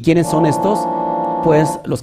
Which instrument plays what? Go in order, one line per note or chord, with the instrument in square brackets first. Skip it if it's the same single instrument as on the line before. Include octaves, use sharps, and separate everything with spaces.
[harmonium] E3 F3 G3 A#3 C#4 D4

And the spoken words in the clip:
quiénes son estos? Pues los